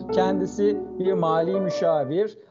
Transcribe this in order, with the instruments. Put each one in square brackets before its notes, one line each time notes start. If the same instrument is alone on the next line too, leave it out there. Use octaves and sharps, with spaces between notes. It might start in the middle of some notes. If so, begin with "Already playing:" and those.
Already playing: [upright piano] C#2 B2 F#3
A4
D4
D4
F#4
A4
A4
B4
D5
D5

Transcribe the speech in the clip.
Kendisi bir mali müşavir,